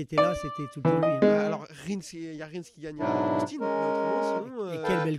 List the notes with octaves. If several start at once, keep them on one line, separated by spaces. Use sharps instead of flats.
D5
E3
D#5
G#3
G#2 B2 F#3 D4 E4
G#3 C#4 A#4
A4 B4 F5 G5 A5